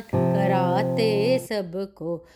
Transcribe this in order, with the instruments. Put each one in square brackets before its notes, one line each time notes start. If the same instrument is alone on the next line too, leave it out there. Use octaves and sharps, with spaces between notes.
[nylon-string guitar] C3 F3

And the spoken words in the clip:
कराते सबको